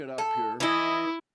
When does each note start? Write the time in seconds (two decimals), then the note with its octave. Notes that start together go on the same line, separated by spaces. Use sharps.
0.18 A4
0.60 E3 E4 D#5